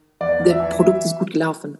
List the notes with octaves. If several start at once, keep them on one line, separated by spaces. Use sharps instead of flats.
E2 D5
E2
E5
E3
E5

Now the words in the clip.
der Produkt ist gut gelaufen.